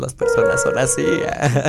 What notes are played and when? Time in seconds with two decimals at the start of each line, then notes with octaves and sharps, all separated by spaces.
0.21 A#4 B4
0.42 C#5
1.01 A#4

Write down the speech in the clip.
las personas son así?